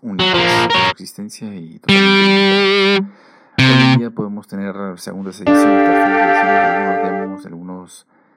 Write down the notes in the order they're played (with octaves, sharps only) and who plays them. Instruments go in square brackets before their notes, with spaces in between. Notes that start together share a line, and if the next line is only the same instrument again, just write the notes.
[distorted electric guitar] F#3
F3 A#3
A#4 C#5
[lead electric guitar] G3
C3
[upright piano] D4 [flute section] G4 A4 F5